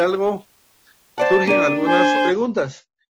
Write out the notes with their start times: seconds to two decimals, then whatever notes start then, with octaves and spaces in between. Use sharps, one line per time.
1.18 C5 D5 F#5 A5
1.47 A#3 D4 G4 D5 D#7
1.86 C5 G#5